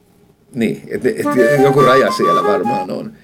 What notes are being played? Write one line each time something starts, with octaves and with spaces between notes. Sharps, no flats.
D4
D5
G5
D6
C6
D6
G#4
G#5